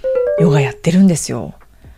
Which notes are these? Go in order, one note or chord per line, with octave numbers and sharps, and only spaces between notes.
C5
B4
D5
G#4